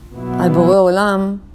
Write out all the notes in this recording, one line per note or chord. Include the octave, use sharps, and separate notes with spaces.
B2 F#3 B3 E4